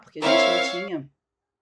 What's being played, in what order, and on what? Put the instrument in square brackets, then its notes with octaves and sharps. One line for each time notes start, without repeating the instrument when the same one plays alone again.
[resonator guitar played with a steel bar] C4 E4 A#4 [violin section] C#5 E5 F5